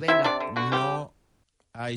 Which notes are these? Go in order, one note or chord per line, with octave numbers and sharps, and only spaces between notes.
C3 E4 E5
C3 D4 D5
D3
D3 F#4
G3 C4 G4